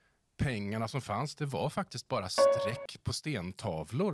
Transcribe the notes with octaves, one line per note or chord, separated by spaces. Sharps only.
C#5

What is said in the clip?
pengarna som fanns, det var faktiskt bara streck på stentavlor.